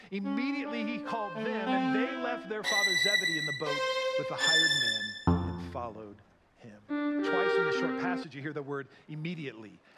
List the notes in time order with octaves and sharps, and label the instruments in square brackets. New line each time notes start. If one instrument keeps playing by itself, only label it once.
[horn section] C#4
D4
C5
A3
C4
E4
[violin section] B6
C5
A6
[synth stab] F2
[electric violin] D4
G4 A#4
C4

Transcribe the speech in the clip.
Immediately he called them, and they left their father Zebedee in the boat with the hired men and followed him. Twice in this short passage, you hear the word immediately,